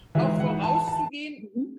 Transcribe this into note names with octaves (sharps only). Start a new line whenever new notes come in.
E3 G#3 D#4 E5
F#5
A5
A5